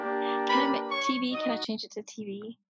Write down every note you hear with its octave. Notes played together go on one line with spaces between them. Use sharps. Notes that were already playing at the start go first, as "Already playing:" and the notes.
Already playing: A#3 D4 G4
B4 B5
C#5 C#6
D#4 F#4 D#5 D#6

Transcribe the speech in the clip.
can I make TV? Can I change it to TV?